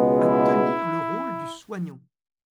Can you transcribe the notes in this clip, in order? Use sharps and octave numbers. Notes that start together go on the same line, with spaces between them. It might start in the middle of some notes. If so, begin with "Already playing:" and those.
Already playing: C#2 B2 G#3 B3
E4